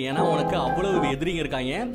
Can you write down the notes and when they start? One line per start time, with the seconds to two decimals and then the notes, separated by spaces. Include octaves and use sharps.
0.13 G5
0.17 E3 G#3 C4 D#4 G#5
0.41 G5
0.67 G5
0.92 E3 G#3 C4 D#4 F#5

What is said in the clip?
ஏன்னா உனக்கு அவ்வளவு எதிரிங்க இருக்காங்க.